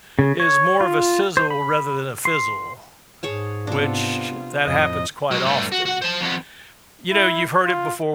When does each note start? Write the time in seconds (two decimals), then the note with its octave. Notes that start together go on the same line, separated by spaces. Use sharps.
0.19 C#3
0.40 C#5
0.81 F4
1.37 C5
1.50 B5
2.25 C6
3.23 G#2 G#4 C#5 A5
3.67 C3 B3 D4 F4 A4
4.64 F2 A2 D#5
5.31 F#3 G#3
5.45 G2 A3
5.72 F#4
5.85 F#4 F#5
6.02 C5 A5
6.21 F2 B3
7.11 E4
7.66 F4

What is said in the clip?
is more of a sizzle rather than a fizzle, which that happens quite often. You know, you've heard it before.